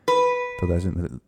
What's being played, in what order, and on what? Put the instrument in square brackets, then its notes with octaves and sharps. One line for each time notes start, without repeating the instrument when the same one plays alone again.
[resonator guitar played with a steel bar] B4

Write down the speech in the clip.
То даже нали,